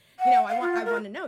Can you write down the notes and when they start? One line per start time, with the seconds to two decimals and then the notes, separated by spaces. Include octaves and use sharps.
0.19 F#5
0.49 F5
0.61 F4
0.85 A#4